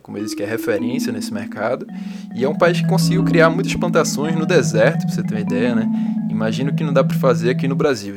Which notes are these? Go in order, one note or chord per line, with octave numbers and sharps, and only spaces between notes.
E4
D#4
E4
D#4
B3
A3
F#3
G#3
F#3
G#3
F#3
E3
E3
E3
C#4
D#4
C#4
B3
A3
G#3
F#3
D#3
E3
F#3
F#3
G#3
F#3
B3
A3
A3
F#3
G#3
E3
D#3
E3
G#3
F#3
E3
F#3
E3
F#3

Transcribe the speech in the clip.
como eles que é referência nesse mercado. E é um país que conseguiu criar muitas plantações no deserto, para você ter uma ideia, né? Imagino que não dá para fazer aqui no Brasil.